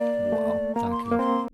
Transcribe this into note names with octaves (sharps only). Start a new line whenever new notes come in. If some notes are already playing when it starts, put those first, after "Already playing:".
Already playing: A#3 D5
A3
A#3 A#5
C6
D6
A#3
C4 C6